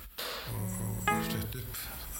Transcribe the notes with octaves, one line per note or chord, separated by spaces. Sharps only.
F#3
E3 A3 G#4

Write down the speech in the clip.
og, og sett upp